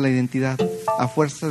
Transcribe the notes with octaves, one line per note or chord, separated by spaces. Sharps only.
F3 F#3 A4
E5 A5 D6